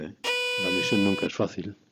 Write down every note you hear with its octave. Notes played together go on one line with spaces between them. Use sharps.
B4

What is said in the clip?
hein. La misión nunca es fácil.